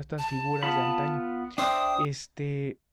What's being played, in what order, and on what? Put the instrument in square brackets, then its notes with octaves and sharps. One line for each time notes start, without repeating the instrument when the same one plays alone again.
[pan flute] A5
[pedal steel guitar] B3 F4 B5
[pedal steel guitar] D4 C5 E5 [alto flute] G5 [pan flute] D#6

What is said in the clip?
estas figuras de antaño. Este,